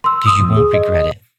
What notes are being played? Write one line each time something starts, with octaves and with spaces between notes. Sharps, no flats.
C6 E6
D#6
G#4
D#5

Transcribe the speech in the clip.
because you mm won't regret it.